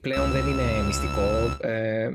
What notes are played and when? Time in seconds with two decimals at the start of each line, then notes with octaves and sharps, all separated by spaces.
0.13 C#2 E6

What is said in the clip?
πλέον δεν είναι μυστικό, ε,